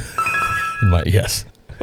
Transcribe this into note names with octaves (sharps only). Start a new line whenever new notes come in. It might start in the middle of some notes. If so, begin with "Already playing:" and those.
E6
D#7
G#6
E6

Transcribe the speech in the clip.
in my yes.